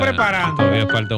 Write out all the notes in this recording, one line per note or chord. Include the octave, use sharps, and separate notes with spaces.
F6
C6
C#4
F#6